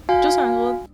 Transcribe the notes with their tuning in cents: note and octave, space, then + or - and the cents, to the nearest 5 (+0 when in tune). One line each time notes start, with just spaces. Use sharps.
F#4 -25 F5 +0 G#5 +0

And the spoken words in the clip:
就虽然说